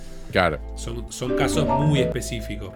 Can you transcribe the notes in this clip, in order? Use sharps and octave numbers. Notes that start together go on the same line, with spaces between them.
C4 D4 F#4 G4 D5
E2 D4 F#4
A#3 B4 D5 D#5
C#5 E5 A5 A#5 D6
E3
A4 B4 D#5